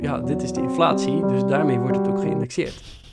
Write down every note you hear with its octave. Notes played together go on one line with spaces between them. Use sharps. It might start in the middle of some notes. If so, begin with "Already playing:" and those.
Already playing: E2
F#3
C4
G3
G3
F#4
G3
D#3